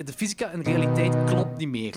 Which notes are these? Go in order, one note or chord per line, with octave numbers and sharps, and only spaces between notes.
B2 D#3